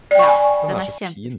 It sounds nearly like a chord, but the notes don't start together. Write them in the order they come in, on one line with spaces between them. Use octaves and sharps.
D5 G5 C#6 B5 G#5